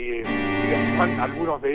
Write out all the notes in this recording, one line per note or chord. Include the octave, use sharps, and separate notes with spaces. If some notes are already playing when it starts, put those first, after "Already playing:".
G#2 C#3 A#3 D4 F#4 G4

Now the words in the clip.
y algunos de